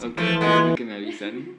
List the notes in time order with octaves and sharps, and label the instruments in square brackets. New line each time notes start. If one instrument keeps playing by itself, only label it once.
[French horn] E3 [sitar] F3 A3
[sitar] G#3 B3